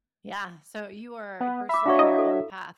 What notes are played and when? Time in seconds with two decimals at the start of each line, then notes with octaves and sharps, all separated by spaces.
1.40 B3
1.69 E5 B5 D6
1.86 D4 F#4 C#5 F5 C#6
1.99 E4 D#5
2.18 A4